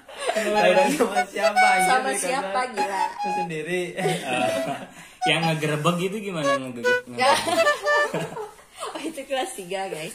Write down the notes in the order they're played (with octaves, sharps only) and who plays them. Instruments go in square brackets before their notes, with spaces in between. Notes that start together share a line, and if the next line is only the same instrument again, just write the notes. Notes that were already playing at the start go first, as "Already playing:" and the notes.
[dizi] E5
G#5
G#5
F#5
E5
F#5
G#5
A5
G#5
F#5
E5
F#5
G#5
C#5
B4
C#5
E5
D5
D5